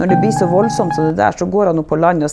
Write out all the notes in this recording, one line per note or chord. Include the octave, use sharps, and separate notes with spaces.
C3 D#3 A#3 D4 G5
G#5
G#5
G#5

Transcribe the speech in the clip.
når det blir så voldsomt som det der, så går han opp på land og